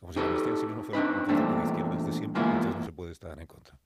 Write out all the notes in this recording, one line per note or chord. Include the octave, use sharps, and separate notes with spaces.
D#4 G4 A4 B4
C4 D4 D#4 B4
E2 G2 A#2 A3 C4 D4
E3 G#3 A#3 B3 E4 F4